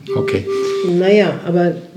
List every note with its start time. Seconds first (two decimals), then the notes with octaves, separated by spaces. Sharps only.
0.08 G4
0.45 G4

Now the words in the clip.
Okay. Naja, aber